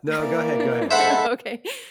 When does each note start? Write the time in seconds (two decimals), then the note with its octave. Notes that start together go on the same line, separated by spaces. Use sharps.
0.17 E3 A#3 A#4 D5
0.91 G#3 D4 A4 C5 E5 F#5 B5 C#7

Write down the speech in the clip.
No, go ahead. Go ahead. Sorry. okay.